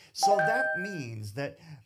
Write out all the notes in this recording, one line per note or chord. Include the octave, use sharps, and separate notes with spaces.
G5
D#5
G6